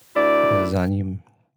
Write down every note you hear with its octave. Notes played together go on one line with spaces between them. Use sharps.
D2 E4 D5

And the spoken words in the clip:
e, zanim